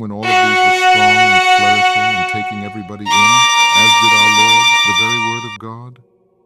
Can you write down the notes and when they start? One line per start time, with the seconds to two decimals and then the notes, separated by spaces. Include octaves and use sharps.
0.23 F#4 F#5
3.06 A#5 D6